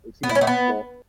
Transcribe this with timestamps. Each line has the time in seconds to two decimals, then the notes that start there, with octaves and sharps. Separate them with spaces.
0.23 B3
0.29 E4
0.35 C#4
0.41 A3
0.47 B3